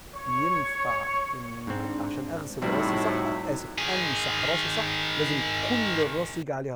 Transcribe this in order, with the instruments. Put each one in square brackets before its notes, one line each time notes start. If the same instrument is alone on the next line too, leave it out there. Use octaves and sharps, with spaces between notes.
[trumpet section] C#5
[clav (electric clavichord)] G#2 C4 [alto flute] D4
[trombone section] A2 [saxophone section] C3 E4 F#4 [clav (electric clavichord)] F3 G3 C4 [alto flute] D#4
[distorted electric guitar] D#3 G#4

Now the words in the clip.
ينفع إن عشان أغسل رأسي صح آسف أمسح رأسي صح لازم كل الرأس يجي عليها